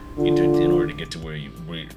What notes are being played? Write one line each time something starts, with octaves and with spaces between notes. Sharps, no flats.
D3 F4